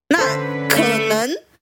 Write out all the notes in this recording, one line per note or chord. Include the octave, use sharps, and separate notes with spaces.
D3 C#4 A4 B4 C5
A3